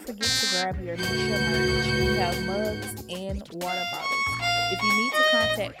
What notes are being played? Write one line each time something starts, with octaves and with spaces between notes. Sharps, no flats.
C4
C#2 A2 F#4 B4 G6 C#7
F5
C#6
F5
C#6
D#5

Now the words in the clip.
forget to grab your Misha merch. We have mugs and water bottles. If you need to contact